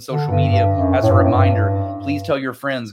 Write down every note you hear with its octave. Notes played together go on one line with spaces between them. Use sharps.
D3
G2
G2
F#2
A2
G2
F#2
G2